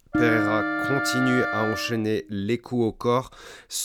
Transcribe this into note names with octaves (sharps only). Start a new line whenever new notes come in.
D#4 D5 F5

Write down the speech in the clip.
Pereira continue à enchaîner les coups au corps.